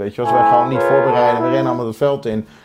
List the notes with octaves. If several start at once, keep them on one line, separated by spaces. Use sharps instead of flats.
A3 C4 E4 G#5
F4 G#4 A#4 B4 C#5
B3 F#4 A4
E4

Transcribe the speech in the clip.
Weet je, als we gewoon niet voorbereiden, we rennen allemaal het veld in,